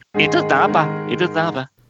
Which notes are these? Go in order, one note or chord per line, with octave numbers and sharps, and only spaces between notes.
G#2 D#3 G#3 G#4
G#2 D#3 G#3 A#4